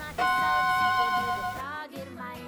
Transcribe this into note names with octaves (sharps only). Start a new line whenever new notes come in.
F#5 C6